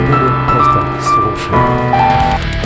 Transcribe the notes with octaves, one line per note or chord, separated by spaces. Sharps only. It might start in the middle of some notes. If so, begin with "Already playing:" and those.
Already playing: C2 C3 F3 A3
E6
E6
D6
D6
C2 B2 A3 B5
G5
A5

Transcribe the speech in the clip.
буду, просто слушаем.